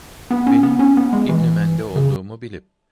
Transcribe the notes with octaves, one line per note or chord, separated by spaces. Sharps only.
B3
C#4
B3
C#4
B3
G#3
E3
C#3